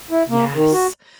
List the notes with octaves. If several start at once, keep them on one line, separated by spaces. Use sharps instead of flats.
E4
A#3
D#3
F#4